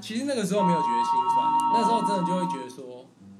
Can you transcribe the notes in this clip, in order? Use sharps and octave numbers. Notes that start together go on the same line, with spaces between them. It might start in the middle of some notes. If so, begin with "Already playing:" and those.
A#5 C#6 E6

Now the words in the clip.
其实那个时候没有觉得心酸的、那时候真的就会觉得说，